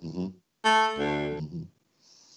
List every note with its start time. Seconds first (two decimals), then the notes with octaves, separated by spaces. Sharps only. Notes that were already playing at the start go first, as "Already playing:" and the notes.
0.65 A3
0.99 D2